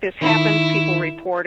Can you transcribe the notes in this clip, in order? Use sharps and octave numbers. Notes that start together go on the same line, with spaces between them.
D#3 E4